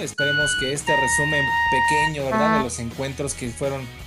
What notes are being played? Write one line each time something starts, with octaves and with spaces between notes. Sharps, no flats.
F#6
A#5
A3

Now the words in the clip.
Esperemos que este resumen pequeño, ¿verdad? De los encuentros que fueron